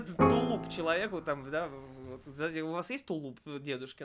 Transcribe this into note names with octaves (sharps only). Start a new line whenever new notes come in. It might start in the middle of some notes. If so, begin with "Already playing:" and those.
A1 C4 G#4 C#6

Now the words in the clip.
тулуп человеку там, да, вот, у вас есть тулуп дедушки?